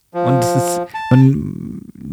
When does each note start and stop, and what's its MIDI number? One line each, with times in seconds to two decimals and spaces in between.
0.14 0.83 53
0.94 1.21 81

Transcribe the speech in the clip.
Und es ist, man